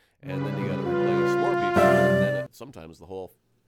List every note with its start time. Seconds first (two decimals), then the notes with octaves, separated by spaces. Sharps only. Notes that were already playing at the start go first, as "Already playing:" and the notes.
0.21 C#3 G3 B4
0.85 F4
1.76 F#2 C3 G3 D5 E5